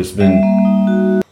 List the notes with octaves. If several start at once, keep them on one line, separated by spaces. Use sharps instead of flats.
G3 E5
A#3
D#4
F#4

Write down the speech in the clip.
it's been